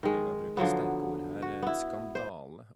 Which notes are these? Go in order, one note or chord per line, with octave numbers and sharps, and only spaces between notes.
D#3 G#3
D3 F3 F#3 B3
F#4
B3 E4
C5